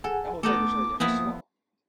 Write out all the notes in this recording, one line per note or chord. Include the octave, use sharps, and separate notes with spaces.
G#4 A4 F#5 G#5
A3 B3 D#4 A4 D6
F3 A#3 B3 E4 D#6